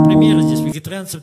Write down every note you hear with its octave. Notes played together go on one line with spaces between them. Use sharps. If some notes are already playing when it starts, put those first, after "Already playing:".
Already playing: D#3 A#3
D#3